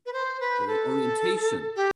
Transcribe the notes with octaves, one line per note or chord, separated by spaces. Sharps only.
B4
C5
B4
A4
G4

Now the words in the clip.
uh, orientation